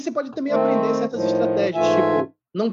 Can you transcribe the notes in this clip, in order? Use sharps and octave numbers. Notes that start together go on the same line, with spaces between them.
D#3 A3 C4
A2 D#3 F3
G#2 E3 A3 F4 E5 G#5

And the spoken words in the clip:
você pode também aprender certas estratégias, tipo, não